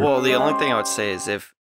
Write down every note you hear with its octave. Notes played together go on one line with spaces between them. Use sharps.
C#4
G#4
G#3
G4
C5